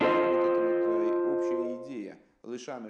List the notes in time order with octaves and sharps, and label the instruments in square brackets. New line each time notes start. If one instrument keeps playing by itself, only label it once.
[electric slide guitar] D4 F4 A4 A#4 C5 D#5